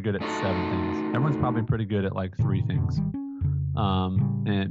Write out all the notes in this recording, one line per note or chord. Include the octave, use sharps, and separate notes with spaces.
A3 D#4 F4 F#4 A4
A2 C3 D#3
F2 B2 D3
G#1 D#3 G3
C#4
F2 C#3
A2 C#3 G3